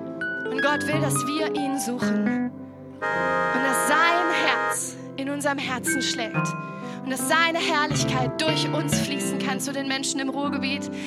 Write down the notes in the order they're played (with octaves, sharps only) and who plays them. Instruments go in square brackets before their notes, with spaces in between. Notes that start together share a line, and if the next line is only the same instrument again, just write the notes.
[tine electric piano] F#6
A4
G#6
C#3
D#6
G#4
G5
G#3
B3
[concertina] G#4 A#4 C5 D#5
[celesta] E4 G6 C#7
[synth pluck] D#3 F3 [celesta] C6 F6 D#7
[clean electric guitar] D2 C3
D3 A#4
F#2 D#3 A3 C#5 F#5
G3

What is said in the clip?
Und Gott will, dass wir ihn suchen. Und dass sein Herz in unserem Herzen schlägt und dass seine Herrlichkeit durch uns fließen kann zu den Menschen im Ruhrgebiet,